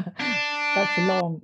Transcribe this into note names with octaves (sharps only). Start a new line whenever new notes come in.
D4